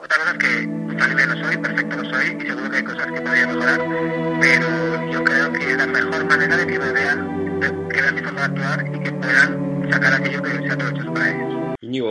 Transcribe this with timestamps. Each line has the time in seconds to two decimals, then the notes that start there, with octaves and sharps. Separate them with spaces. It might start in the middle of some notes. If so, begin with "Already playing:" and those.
0.22 E3 A3 D4
2.93 E3 B3 E4 B4
5.63 F#2 E3 B3 D4 G4
8.34 D3 F#3 C#4
11.05 C#3 E3 B3 E4 G4